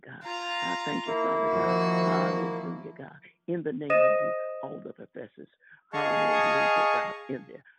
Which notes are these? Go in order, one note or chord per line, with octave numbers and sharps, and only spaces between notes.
F4 A#5
A#3 E4
D#3 F3 F#4
C5 D#5 D#6 A#6 D#7 E7
G#4 D#5 F5 G#5 A5 C#6